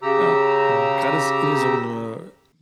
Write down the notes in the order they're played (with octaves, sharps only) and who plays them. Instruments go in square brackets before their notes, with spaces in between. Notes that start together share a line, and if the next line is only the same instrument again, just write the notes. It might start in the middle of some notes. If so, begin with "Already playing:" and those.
[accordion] C#3 G4 A#5 E6